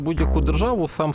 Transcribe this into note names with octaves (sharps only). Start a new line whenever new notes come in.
C2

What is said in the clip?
будь-яку державу, сам